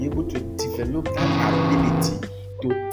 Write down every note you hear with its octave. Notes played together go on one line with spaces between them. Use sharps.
C#3 E3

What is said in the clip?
be able to develop that ability to